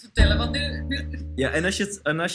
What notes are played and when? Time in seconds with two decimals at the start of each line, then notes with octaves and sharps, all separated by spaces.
0.19 D#2 D4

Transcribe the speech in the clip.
vertellen. Want nu, nu Ja, en als je het, en als